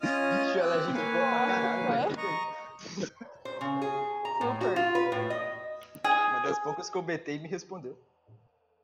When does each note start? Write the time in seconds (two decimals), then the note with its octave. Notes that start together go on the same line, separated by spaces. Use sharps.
0.01 C#4 F4 D#5 D#6 F6
0.60 C4 D6 F#6
0.94 A#3 B4 C#5 F5 G#5
2.17 D#5 A#5 C#6
3.45 C5
3.61 C#3
3.82 G#4
4.25 A#5
4.41 A2
4.61 F#4
4.76 F4
4.95 B4
5.12 A2
5.30 D#5
6.04 G#4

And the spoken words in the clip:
Bicho, ela é gente boa pra Nossa, caralho, cara. mas fica aí. super. Uma das poucas que eu betei me respondeu.